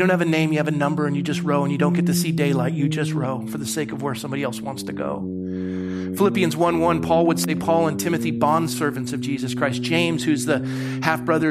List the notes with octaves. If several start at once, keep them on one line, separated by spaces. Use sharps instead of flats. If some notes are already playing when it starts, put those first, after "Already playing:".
Already playing: F3
E3
F3
F3
F3
E3
D#3
A2
A2
A2
G2
F#2
A#2
E2
F2
G2
A#2
B2
B2
C3
B2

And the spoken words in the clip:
don't have a name, you have a number, and you just row, and you don't get to see daylight. You just row for the sake of where somebody else wants to go. Philippians 1 1, Paul would say, Paul and Timothy, bondservants of Jesus Christ. James, who's the half brother